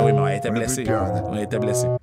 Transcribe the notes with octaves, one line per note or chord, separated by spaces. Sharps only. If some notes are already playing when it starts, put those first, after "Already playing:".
Already playing: C#3
A2
F#2
G#2
B2